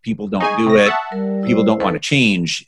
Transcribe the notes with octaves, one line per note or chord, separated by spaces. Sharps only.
D#4 G#4 G#5 C#6 D#6
C3 A#6
E5 F#5 A5
G3 A#4
E4 C5
D2 D#4 A4 B4